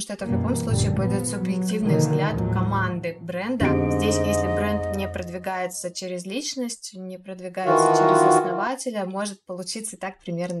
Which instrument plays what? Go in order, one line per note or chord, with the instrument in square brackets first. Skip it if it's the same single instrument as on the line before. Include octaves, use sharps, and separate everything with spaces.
[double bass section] F#2 B2 E3 G3 A#3
G#1 F#2 A#2 D3 G3
F3 B3
F#3
B2 D3 D#3 F3 A#3
D#2 A2 F3 F#3 G#3
[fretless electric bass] F2 B3 C4 [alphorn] G#2 [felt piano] D3 G4 D7 [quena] D#5
[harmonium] D#3 E3 F4 F#4